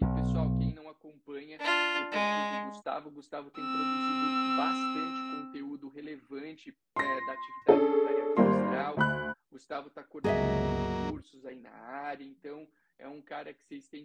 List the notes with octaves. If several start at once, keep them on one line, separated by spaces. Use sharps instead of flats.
B1
D4 F4
G#3
C4 E6
C6 A#6
C#4 D4 G#4 A4
G#1 G3 A#3 C6
D2 B5 F#6
G1 C#2 F#3 A#3 G#4 D#5 E5